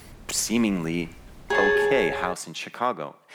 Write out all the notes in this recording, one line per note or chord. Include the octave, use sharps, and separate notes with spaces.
G#4 C#5 A5